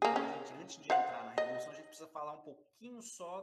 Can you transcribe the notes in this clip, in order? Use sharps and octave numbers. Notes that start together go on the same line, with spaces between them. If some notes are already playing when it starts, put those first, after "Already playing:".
A#3 G#4
C#4
C5 F5 F#5
D#5